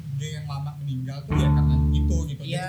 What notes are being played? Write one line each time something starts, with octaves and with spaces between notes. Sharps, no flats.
D2 D3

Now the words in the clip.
yang lama meninggal tuh ya karena itu gitu jadi Iya.